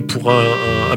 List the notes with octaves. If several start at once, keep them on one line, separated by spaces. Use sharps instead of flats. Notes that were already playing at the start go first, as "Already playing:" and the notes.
Already playing: D3 G#3 D4
G4
F2 D3 F3